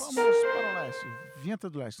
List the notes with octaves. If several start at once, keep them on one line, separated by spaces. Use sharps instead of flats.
A#4
C5